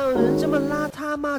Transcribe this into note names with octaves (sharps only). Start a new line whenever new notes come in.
D#3 G#3 C#4 F#4 A#4